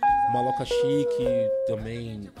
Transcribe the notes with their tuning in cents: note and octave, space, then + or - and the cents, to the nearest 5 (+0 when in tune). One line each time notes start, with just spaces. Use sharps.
G#5 -30
B4 -40
C5 +35